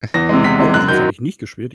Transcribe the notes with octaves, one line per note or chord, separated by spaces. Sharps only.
E2 A#6
C3 E3 G#3
E2 B6
C3 E3 G#3
F#2 F#6
D#3 F#3 G6